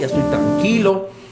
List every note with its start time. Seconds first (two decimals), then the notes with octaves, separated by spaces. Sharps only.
0.11 D2 C3 F3 A3 D4
0.40 D2 C3 F3 A3
0.70 C3 F3 A3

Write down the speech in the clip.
ya estoy tranquilo.